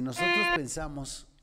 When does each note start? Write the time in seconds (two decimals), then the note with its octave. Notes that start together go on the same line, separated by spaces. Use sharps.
0.18 F4